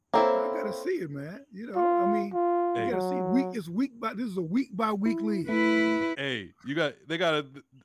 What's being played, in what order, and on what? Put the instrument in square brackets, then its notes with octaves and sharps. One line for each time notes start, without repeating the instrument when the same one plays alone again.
[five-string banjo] A#3 C4 E4 [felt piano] A4 C5 C#5
[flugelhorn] F4
F4
F#3
[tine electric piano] E4
[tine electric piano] A3 [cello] E4 B4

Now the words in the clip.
Well, I got to see it, man. You know, I mean, you got to see week. It's week by. This is a week by week league. hey, you got they got to.